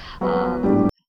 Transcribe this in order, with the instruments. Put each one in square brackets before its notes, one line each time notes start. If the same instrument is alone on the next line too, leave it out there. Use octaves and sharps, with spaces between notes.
[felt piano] F#3 B3 F#4 B4
A2 G3 D4 G4 D5